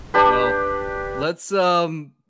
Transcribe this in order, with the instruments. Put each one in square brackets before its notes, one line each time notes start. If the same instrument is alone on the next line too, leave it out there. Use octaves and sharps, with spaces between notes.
[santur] D4 G4 B4